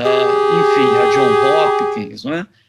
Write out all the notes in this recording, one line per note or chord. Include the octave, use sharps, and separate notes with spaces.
G4 G#4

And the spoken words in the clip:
enfim, a John Hopkins, né?